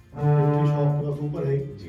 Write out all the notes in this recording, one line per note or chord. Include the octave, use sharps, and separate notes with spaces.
D3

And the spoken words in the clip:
पृथ्वी शॉ आपके पास ऊपर है।